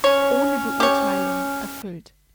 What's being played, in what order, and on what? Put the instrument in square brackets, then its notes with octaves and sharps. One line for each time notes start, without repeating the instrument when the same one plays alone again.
[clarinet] C#4 [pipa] C#5
[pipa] G4 C#5